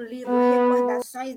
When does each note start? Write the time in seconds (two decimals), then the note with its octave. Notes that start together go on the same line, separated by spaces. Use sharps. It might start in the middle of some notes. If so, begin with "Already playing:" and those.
0.27 B3